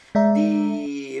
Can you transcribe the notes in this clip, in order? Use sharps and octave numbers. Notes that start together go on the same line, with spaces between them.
G#3 D5 E5 A#5